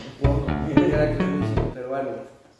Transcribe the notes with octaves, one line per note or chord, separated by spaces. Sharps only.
B1
D2
D4
D#1
F#3
A2
D1